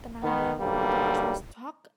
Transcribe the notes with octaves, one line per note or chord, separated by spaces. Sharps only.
D#3 B3
B1 D3 G3 A#3